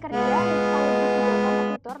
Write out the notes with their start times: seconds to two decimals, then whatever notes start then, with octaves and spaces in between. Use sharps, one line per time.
0.13 G#3 B3 F4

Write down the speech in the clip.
kerja yang sekaligus juga kompetitor